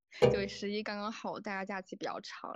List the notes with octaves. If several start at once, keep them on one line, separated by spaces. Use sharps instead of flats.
C#2 B2 G3 A#3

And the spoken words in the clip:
就十一刚刚好，大家假期比较长。